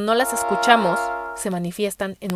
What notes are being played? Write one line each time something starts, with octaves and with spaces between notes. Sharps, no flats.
C#4 F4 A#4 E5 F5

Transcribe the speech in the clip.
no las escuchamos se manifiestan en